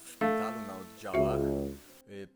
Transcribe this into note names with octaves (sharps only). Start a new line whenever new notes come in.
A3 F5
C#2 F#4 E5